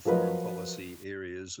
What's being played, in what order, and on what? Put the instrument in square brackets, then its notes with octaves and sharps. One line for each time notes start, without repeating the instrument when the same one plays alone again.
[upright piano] F3 F#3 A#4 B4 D#5